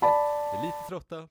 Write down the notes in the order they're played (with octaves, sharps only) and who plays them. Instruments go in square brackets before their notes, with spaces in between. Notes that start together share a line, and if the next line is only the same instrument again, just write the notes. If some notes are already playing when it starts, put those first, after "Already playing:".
[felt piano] D5 A5 B5